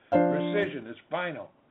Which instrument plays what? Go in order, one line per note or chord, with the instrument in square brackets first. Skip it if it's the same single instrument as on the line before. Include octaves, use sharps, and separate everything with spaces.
[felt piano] F3 D4 C5 F5